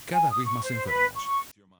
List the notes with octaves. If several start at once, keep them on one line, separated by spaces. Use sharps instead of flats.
G#5
D#6
C#6
C5
B4
C#6